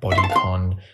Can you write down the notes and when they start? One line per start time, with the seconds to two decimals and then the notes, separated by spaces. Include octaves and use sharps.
0.12 E5
0.18 C6
0.24 A5
0.30 F5
0.36 C6